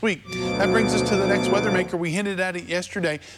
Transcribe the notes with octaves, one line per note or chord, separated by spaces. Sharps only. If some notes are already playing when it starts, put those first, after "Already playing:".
D2 B2 F3 F#3 D6